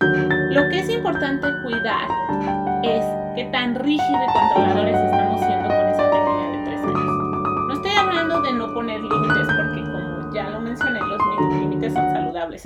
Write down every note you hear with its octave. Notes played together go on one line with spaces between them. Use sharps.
D#2 D3 F#3 G6
A6
A6
G6
F#6
G6
C6
A#5
D2 D3 G3 A5
G5
F#5
D#5
F#5
A#5
A5
A#5
A5
G2 F#3 A3 G5
D#5
F#5
G5
F#5
F#5
D#5
D5
A#5
C6
G2 D3 F#3 A3 D6
D#6
D6
D#6
D6
D#6
D6
D#6
F#6
D6
D#2 D3 A3 D#6
F#6
G6
F#6
D#6
C6
D#2 D3 F#3 A#5
F#5